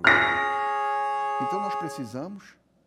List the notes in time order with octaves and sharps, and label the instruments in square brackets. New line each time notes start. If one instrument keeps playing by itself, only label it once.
[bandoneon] G#4 C#5 [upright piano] F6 A#6